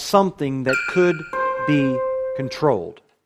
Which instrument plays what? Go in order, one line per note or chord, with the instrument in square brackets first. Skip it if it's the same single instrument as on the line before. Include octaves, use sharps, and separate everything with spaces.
[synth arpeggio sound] F6 D7
[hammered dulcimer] C5